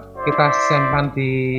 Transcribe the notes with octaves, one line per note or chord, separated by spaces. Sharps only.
E4 C5 D5